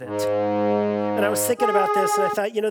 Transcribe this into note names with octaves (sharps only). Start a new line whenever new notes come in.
G#2
G#4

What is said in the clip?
it. And I was thinking about this and I thought, you know,